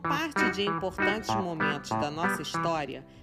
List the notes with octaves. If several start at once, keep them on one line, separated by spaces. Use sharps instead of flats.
E3
G3 D#4 F#4
E3
G3 D#4 F#4
A2
G3 B3
A2
G3 B3
E3